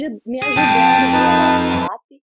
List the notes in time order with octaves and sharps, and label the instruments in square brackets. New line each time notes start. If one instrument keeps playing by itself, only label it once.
[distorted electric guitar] G#4
[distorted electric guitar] F2 [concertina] G5 A5
[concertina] D#4 B4 A5